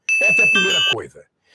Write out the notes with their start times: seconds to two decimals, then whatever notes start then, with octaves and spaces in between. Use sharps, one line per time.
0.09 E7
0.24 E7
0.39 E7
0.55 D6 G6 G7
0.70 F#7